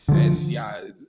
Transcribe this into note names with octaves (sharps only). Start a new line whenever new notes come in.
D3 F3 G#3